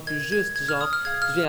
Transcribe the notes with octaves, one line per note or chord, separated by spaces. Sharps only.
A#4 D#5 G#6
G#6
G#6
F6
D#6
F6
G#4 F5 G#6
F6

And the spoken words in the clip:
plus juste. Genre, je viens